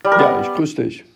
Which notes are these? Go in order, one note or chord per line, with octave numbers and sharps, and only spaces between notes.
G3
A#4
B3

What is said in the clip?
Ja, ich grüße dich.